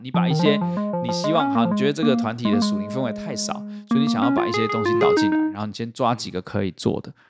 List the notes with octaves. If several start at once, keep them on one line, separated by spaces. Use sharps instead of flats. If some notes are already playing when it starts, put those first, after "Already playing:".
F3
D#3
F3
G#3
F3
G#3
F3
F3
G#3
A#3
C#4
A#3
F3
G#3
A#3
G#3
A#3
G#3
A#3
A#3
C#4
F4
G#4
G#4
F4
G#4
D#4
D#4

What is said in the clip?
你把一些你希望好，你觉得这个团体的属灵氛围太少，所以你想要把一些东西导进来，嗯、然后你先抓几个可以做的，